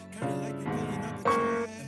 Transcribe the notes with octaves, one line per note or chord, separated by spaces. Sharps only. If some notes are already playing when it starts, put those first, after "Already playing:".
C#3 D4 F4
D#2 G#2 B2
F#1 C#2 A#3 C#6